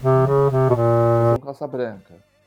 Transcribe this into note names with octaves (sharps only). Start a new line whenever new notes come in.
C3
C#3
C3
B2
A#2